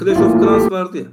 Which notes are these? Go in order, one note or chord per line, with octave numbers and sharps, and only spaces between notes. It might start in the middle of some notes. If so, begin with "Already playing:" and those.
E4
A2 E3 A#3 F4
A4
G4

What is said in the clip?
Clash of Clans vardı ya.